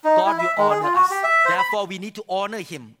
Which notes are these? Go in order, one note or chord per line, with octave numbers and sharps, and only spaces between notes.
D#4
E4
E5
G#3
G#4
F4
F#4
G4
E5
C5
B5